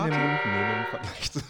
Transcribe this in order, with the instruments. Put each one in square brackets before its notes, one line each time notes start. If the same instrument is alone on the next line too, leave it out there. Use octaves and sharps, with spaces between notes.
[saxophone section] F#3 G3 F#4 A#4